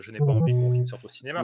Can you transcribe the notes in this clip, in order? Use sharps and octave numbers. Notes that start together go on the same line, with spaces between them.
D3
C#3
A2
E3
B2